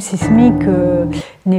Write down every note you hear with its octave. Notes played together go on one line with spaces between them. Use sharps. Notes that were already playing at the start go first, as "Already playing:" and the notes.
D#1 E3 D4 D#4 B6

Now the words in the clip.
sismique n'est